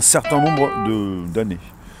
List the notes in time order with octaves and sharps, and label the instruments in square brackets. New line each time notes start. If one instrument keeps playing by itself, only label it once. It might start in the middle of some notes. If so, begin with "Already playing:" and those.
[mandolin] E4
F#5
G4
G4